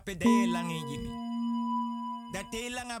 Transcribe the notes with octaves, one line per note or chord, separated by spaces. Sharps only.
A#3 B5